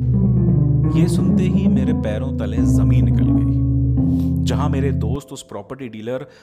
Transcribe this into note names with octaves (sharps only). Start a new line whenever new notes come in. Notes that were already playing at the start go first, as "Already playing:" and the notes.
Already playing: C#2 B2
G3
F#3
F3
D3
D#3
E3
F3
E2 C#3 F#3
G#3
F#3
G3
G#3
B3
B3
C#2 B2 C4
A#3
B3
C4
C#4
E2 C3 C4